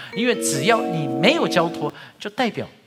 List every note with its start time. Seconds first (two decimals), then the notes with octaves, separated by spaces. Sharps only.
0.12 A#3 A#4
0.34 E4 C#5
0.54 A#3 D#5
0.75 C#4 F#5
0.96 E4